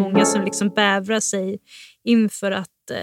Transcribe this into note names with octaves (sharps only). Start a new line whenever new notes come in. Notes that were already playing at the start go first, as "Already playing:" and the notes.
F3 G#3 C#4 A4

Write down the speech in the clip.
många som liksom bävrar sig inför att